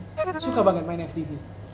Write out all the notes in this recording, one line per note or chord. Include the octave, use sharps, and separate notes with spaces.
D#5
F#4
D#4
E4